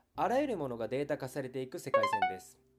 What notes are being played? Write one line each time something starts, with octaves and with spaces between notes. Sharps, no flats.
C#5
C6
A5
F#5